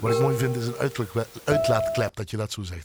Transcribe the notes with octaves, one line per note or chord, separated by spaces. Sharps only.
G4 A#4 G5
E5